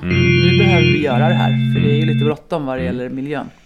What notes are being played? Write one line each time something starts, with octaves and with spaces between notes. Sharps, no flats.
F#2 C3 F3 G3 G#3 F4
C3 A3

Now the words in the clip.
Mm. Nu behöver vi göra det här. För det är ju lite bråttom vad det gäller miljön.